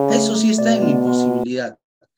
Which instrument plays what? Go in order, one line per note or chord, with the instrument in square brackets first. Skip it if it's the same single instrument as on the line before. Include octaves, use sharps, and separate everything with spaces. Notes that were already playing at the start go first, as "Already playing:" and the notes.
Already playing: [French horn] C#3
[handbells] A3
A3
[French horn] B2 [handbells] D5
[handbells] B3
B3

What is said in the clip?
Eso sí está en mi posibilidad.